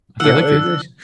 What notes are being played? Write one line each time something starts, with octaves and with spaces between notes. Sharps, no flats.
D4 F#5 E6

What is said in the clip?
Já, það